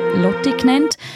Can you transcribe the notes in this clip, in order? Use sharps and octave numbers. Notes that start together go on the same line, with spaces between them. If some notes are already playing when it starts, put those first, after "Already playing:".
Already playing: F3 C4 A#4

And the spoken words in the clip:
Lotti genannt,